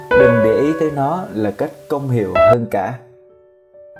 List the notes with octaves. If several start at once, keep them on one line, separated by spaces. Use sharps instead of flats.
B4
C#5
E5